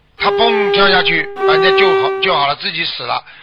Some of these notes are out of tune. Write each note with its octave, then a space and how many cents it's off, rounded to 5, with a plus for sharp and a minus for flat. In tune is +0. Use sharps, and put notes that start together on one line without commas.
G4 +45
G4 -25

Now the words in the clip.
他嘣跳下去把人家救好救好了，自己死了，